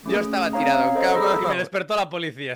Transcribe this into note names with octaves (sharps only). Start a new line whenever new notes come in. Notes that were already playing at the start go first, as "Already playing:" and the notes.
A3 C#4 G#4
C4 C#4 C#5 F5 A#5
A4 C5 D#5 A#5
G#4 B5 E6 A#6